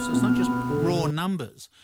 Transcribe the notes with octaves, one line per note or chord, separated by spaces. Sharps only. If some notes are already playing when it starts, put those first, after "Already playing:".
Already playing: B3 F6
B2
B3
D3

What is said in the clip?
So it's not just raw numbers.